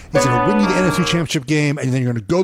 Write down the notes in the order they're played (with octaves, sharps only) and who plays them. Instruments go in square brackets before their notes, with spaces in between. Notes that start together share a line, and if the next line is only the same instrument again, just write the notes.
[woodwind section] B3 [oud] D4 C#5
[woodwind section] D#2 F#3 A#3